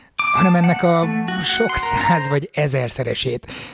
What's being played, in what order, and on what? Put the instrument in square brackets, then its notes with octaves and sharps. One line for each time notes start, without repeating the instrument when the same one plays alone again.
[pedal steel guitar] D6
A5
F#5
A3
F#4
F#5
C6
A#4
A#5
C5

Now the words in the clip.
hanem ennek a sok száz vagy ezerszeresét.